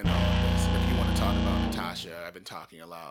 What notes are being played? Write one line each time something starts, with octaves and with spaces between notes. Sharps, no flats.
A#1 F2